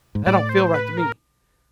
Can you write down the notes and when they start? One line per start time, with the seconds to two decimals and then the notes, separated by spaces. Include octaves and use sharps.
0.15 G#2
0.26 A2 D5
0.49 C5
0.74 B4
0.97 A#4